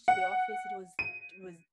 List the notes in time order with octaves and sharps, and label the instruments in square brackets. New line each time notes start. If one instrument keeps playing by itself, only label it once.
[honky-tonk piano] F#5
D#7